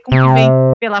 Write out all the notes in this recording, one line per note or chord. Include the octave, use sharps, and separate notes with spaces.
C3